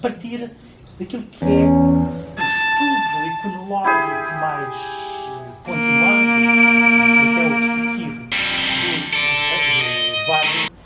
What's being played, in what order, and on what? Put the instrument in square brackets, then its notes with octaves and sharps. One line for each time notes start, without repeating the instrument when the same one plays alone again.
[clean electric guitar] E2 [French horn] C#4
[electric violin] A5
[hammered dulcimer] E4 G4 G#4
[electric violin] A#3 D7
[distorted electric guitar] F2 G3
A4 D5
D#5
D#3 A3